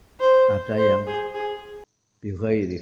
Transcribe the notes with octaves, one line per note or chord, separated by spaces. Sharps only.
C5
C5
G#4
G#4